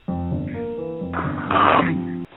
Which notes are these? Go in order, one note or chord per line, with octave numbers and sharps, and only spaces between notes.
F2
G1
A#3
E3
F2
G1
G2
C4
F3